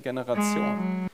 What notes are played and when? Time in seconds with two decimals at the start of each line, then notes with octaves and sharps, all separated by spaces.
0.35 G#3
0.76 F#3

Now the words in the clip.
Generationen.